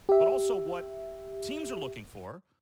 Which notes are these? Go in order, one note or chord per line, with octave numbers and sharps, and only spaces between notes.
G4 E5